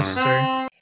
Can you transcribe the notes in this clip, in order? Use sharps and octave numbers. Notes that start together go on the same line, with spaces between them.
C4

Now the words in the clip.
necessary.